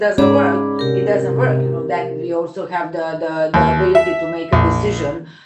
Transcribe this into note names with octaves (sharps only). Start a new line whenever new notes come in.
G#2 C#4 G#4 D5 B5 D6
C3 G4 A#4
D#2
E5
A#1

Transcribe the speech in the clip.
doesn't work, it doesn't work, you know, then we also have the, the, the ability to make a decision